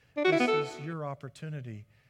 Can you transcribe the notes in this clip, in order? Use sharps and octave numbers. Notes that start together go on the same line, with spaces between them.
D4
F#4
E4
B3
A4